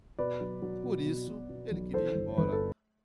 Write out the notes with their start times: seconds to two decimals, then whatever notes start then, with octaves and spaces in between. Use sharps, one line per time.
0.19 B2 B4 D5
0.41 F#3
0.62 F#3
0.84 B2
1.06 B2
1.28 B2
1.49 B2
1.71 B1
1.93 E3 A4 C5
2.15 G1
2.38 G1 B4
2.52 A4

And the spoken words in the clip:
E por isso ele queria ir embora.